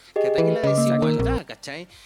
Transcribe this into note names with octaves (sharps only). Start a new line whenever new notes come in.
G4 G#4 D#5
E3 B4
C#3 D#5 D6
A#3
D#3 A#4
A#1 C4